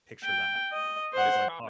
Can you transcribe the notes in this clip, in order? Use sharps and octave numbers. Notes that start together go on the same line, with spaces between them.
G5
D#5
C5 F#5